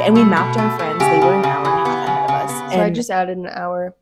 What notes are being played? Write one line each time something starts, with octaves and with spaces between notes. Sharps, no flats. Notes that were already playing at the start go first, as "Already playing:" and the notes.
Already playing: B2
A3
B2
A3
A3
C#3 G4
C#3
C#3
E3
B3
C#3
C#3
B3